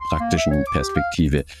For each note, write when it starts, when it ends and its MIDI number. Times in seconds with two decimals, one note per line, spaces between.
0.01 0.19 84
0.20 0.34 58
0.37 0.46 76
0.51 0.67 73
0.67 0.77 86
0.79 0.95 67
0.96 1.09 77